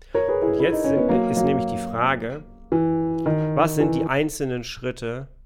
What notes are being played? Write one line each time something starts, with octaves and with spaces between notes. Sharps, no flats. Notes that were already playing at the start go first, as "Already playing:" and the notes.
A#4 C#5
G#4 B4
E4 G#4
E4
D#4
C#4
B3
F#3 A#3
F#3 A#3
E3
D#3
E3